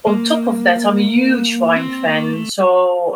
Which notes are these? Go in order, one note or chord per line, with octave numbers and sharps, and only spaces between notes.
A#3
C4
A#3
A3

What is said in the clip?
on top of that, I'm a huge wine fan. So